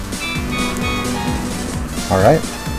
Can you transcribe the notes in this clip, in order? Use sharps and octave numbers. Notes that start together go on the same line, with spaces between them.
E2 B2 G3 B3 D6 E6
C#6 D#6
C#6 D#6
G#5 A#5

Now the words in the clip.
All right.